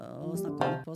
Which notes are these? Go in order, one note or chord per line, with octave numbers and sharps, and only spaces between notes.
F3
G3
D3
C3 F3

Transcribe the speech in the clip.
å snakke snakke om det på.